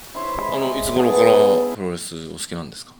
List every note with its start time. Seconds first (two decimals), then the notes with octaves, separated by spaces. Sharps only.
0.15 E4 C5 C#5 E5
0.40 G#3 B5
0.99 B3 G#4 A4 A#5
1.61 E4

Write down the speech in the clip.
あのいつ頃からプロレスお好きなんですか？